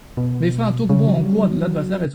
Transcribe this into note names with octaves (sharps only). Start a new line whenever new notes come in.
B2
C#3
F#3
G3
F#3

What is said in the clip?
mais fait un tour combo en cours, l'adversaire est